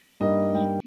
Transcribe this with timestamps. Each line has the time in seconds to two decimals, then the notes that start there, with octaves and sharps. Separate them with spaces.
0.20 G2 G3 A#3 D#4 D#5
0.55 G5